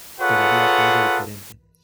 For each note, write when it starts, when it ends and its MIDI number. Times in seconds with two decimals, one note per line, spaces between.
0.20 1.22 65
0.20 1.22 68
0.20 1.22 69
0.20 1.22 71
0.20 1.22 73
0.20 1.22 78